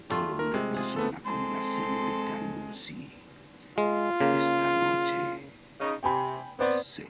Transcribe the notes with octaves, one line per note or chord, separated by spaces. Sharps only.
G3 A3 F4
A#4
C3 G#3
F4 G#4 F#5
A3 B3 A4
G#3 C4 A4 C6
G#3 F4
C#3 A#3
C#3 D#4
C3 G5 G#5 B5
B3 C4 C5 D5